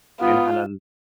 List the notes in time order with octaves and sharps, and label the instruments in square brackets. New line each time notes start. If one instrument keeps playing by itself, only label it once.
[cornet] B3 [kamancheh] F4